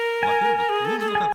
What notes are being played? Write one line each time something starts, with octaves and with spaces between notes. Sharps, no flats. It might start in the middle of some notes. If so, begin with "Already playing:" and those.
Already playing: A#4
G#5
G#4
A4
A4
G#4
G#5